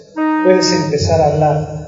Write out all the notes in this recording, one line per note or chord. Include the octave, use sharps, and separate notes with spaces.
D#4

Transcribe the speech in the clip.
puedes empezar a hablar